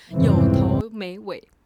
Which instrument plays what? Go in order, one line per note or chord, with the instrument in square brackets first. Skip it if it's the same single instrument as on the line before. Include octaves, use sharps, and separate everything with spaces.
[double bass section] C2 F2 G#2 C#3 E3 C4